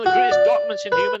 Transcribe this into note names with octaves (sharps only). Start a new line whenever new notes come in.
F#4
D5
B4